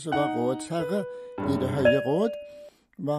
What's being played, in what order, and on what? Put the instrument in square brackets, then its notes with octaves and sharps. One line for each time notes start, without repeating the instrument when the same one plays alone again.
[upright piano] D#4 F#5 F#6
B4
F#1 G2
[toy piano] D5 [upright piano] D#7 F7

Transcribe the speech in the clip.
som var rådsherre i Det høye råd, var